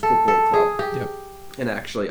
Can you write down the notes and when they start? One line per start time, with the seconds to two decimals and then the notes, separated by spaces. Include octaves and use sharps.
0.03 A4
0.28 A4
0.54 G#4
0.79 G4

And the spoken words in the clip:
football club Yep. And actually